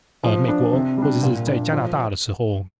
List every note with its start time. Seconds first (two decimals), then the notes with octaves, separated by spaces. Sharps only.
0.23 F3
0.48 D4
0.73 C3
0.98 G3 D4
1.23 A#2
1.47 A#3 D4
1.72 F3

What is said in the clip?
呃美国或者是在加拿大的时候，